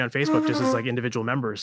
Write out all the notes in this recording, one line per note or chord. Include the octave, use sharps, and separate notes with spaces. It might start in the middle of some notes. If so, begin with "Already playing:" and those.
D#4
D#4
D4
C4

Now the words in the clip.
on Facebook just as like individual members.